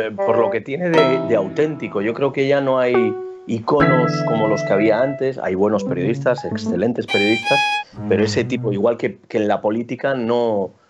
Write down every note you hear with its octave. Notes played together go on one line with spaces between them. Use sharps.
G3
C3 E3 D#4 E5
F#4
D3 E3 B3 E5 E6 G#6 B6
G3 B4
C#3 C4
C#3
G#5
G#2 A3
A3 A#3 C4
G5
G#5
G#2
B2